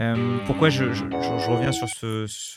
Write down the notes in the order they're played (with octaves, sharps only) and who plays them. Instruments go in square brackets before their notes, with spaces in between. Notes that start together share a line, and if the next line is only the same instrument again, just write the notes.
[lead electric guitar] G2 [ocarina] G4
[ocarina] C#4
[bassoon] E2 [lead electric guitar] F#5
[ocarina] E4